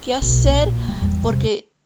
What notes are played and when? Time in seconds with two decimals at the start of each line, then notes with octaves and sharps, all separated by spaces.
0.22 B1
0.45 A#2
0.88 G3
1.02 E2
1.23 C3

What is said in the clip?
qué hacer porque